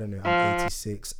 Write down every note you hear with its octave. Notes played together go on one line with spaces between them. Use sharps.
F3